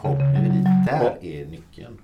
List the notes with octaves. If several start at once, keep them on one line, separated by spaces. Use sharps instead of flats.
C#3
C#3
F#3
F#3
F#3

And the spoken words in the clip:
kommer vi dit? Där Och- är nyckeln.